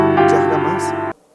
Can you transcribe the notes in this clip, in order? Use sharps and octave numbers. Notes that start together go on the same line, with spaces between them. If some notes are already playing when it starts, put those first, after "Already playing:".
Already playing: G2 D3 E4 F#4 G4
F4 G4